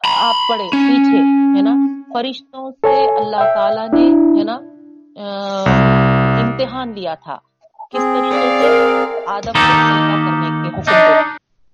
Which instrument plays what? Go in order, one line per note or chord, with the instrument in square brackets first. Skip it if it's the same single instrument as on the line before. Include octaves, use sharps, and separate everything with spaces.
[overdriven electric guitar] A#5 B5
C#4
[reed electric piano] A4 C#5 G#5
E5 G5
D4 E4
[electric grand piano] C2
[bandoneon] C4 G#4
[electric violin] D5 F5
[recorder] A#4
[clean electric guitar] D#3 A#3 D#4 G4 A4
D4 D#4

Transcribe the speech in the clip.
آپ پڑھے پیچھے، ہے نا فرشتوں سے اللہ تعالی نے، ہے نا امتحان لیا تھا۔ کس طریقے سے؟ آدم کو سجدہ کرنے کے حکم دے۔